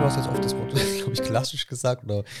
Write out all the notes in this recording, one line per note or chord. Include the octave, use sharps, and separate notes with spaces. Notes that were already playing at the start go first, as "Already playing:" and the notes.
Already playing: C2
G3
G3
C4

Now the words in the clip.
Du hast jetzt oft das Wort, glaube ich, klassisch gesagt oder